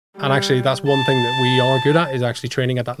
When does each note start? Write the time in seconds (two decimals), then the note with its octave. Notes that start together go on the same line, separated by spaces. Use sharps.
0.18 G3
0.88 A5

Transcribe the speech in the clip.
And actually, that's one thing that we are good at is actually training at that